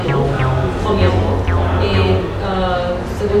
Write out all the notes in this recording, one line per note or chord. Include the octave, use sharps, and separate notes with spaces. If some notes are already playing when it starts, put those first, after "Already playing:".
C#3
C3
F#2
F2
F#2